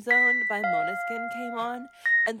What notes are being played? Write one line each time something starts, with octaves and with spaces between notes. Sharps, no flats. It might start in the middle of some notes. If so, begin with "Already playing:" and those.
B6
F5
A#6